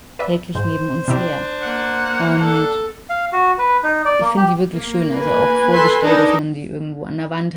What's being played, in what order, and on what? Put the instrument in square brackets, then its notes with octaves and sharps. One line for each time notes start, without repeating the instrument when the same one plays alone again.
[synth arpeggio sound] B4 D5 E5
[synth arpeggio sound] G#2 [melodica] C5
[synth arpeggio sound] C3 E4 G4 [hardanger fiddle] D4
[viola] A#3 F#5
[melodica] D4 [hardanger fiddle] A4
[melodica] F5
F#4
B4
D#4
D5
A#3
G4
[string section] A#3
[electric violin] B4 G#5
[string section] A4 C6 B6
[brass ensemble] D4 [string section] D#4 A4 A#4